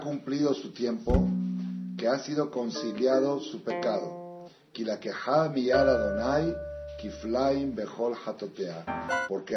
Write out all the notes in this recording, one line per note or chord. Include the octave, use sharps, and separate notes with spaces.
F#3 B3
D#4 A4 D5 C6
D#4 E4 A4 C#5 D5
F3
D2 D5 F#6
G#1 E2 G5
C5 F5 B5 F#6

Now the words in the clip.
cumplido su tiempo, que ha sido conciliado su pecado. Porque